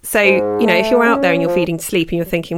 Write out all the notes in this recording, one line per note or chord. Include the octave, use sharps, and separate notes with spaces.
G#2
A3
C#4
F3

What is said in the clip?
So, you know, if you're out there and you're feeding to sleep and you're thinking,